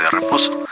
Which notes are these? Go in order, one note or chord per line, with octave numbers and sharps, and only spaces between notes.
E4
C#5
D4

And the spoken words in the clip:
de reposo.